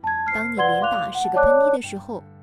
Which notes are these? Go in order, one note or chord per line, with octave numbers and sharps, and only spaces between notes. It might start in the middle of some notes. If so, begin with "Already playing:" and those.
A5 G#6
F6 C7
B4 D5 F#5 C6 G#6 G7
F5 C6 D6 F#6 F7
F#5
C#5 D5 A5 D6 F#6